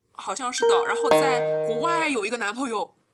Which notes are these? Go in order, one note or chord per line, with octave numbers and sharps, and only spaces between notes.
A#4 G6
D#3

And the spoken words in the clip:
好像是的。然后在国外有一个男朋友，